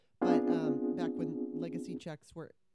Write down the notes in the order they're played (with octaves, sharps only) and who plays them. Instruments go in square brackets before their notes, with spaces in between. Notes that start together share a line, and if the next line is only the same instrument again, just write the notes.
[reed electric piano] B3 C4 D4 F4 G#4